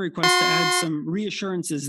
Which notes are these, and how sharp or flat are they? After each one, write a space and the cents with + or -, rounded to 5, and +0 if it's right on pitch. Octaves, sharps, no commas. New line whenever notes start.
F#4 -45 C6 +0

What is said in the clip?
request to add some reassurances